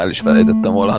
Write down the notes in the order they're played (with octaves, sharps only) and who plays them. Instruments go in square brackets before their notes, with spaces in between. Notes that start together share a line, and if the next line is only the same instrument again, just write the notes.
[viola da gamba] A3